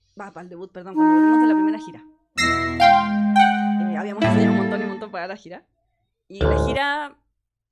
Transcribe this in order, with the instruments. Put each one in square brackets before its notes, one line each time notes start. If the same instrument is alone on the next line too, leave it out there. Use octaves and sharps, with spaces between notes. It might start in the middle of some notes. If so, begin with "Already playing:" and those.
[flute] D#4
[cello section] E2 B2 E4 [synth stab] E6 A#6 C7
[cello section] G#3 [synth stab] F5 G5 C6
[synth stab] F#5 G5
[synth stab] A2 E4 [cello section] G3 A#3 A4
[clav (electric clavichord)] A1 G#2 [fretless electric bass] D2